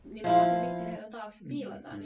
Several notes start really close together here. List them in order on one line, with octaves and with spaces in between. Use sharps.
F3 E4 F4